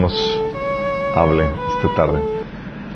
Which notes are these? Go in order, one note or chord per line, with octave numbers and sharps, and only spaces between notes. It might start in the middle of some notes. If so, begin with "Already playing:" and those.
A4
C#5
B4
A4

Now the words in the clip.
nos hable esta tarde.